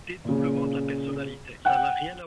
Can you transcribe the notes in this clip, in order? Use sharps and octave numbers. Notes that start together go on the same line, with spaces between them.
A#2 C#3
F#5 G5 F#6